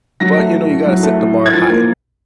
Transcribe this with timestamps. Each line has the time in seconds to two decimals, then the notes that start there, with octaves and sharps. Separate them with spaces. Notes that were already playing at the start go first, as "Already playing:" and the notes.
0.20 F#3 A#6
0.37 A3
0.53 A2
0.70 A2
0.87 F#3
1.03 A3
1.20 A2
1.36 A2
1.46 G#6
1.53 F3 A6
1.69 A#3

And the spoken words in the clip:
But, you know, you got to set the bar high.